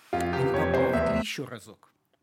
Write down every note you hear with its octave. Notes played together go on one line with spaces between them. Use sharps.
F2 F4
C3 E3 G4
F2 C#5
C3 E3 C5
E2 E5